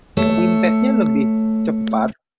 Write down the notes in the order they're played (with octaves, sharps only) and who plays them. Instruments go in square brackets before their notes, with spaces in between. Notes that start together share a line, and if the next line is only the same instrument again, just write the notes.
[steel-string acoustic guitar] A3 C#5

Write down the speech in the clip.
impact-nya lebih cepat